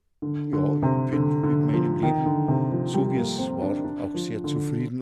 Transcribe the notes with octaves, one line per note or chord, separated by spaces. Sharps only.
D3
D3
C3
D3
D3
F3
D#3
D3
C3
F3
G3
A#3
C4
D4
D4
F3
D3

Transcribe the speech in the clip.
Ja, ich bin mit meinem Leben, so wie es war, auch sehr zufrieden.